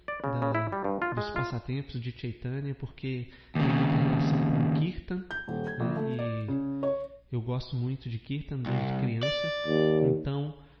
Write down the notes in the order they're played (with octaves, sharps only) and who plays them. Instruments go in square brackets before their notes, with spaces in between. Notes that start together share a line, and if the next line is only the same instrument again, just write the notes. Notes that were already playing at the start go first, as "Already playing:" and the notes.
[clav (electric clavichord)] D5
C#3
C#3
E4
G3
G2
F4
G#3
F4
[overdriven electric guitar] D#2 C#3
[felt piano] G6
D#1
G#6
A#1
A3
D5
C#3
C#5
[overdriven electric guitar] C2
D5
[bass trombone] D#2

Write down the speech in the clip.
da, dos passatempos de Chaitanya, porque tem muita relação com Kirtan, né? E eu gosto muito de Kirtan desde criança. Então,